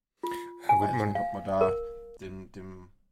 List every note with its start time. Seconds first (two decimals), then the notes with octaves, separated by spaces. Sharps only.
0.23 F4
0.69 G#5
1.15 F5
1.61 A#4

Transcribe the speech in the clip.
ja, gut, nicht, man, ob man da dem, dem